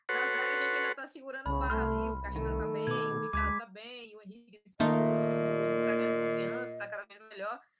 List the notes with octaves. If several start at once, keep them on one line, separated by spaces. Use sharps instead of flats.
F#4 A4 B4 C#5 F#5 C6
C2 C#3 B5
A3 C6 F6
D#3 A3 A4
B2 D6 G#6
D2 G#3 D6 G#6 B6
A#2 D#3 A3 A#3 D#4 F4 D#5